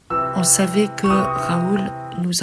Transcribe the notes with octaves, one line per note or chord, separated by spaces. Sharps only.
C3 E3 E6
C#6
C3 E3 D#6